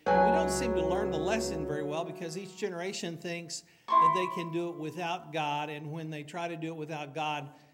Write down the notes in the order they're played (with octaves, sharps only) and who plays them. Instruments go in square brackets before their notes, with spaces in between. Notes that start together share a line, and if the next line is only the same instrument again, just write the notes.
[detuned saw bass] C#2 [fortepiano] F#3 [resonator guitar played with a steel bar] B4 G#5 [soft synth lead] C#5
[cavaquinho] E4 C6 C#6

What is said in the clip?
And we don't seem to learn the lesson very well because each generation thinks that they can do it without God. And when they try to do it without God,